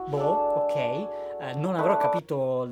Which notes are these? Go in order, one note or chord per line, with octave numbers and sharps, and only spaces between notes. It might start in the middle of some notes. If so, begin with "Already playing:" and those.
Already playing: E4 F#4
G#3 D4 A4
A3 D4 B4
D5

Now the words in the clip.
boh, ok, Eh, non avrò capito